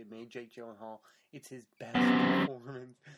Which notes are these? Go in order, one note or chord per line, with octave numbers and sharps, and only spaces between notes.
F#2 C3 B3